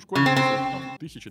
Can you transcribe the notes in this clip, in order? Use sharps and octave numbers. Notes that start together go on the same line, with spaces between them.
C#3
C4
C4